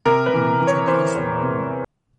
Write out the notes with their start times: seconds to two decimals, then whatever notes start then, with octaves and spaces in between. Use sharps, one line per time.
0.05 C3 A#4
0.26 B4
0.33 E3
0.60 E3
0.67 C#5
0.88 E3 C5
1.15 E2
1.43 C3